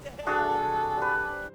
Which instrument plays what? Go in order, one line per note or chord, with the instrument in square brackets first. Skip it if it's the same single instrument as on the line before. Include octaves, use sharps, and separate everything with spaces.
[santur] D4 F#4 G#4 [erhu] A4
[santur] G3 B4